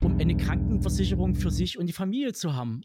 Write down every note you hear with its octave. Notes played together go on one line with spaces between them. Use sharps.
B1 E2 G2